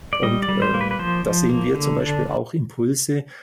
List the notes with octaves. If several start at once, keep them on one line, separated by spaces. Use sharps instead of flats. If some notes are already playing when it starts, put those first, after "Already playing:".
D5
G3 D#5
D5
G3
C5
A#3
B4
B4
F3 C5
F3
A#3
D3
D4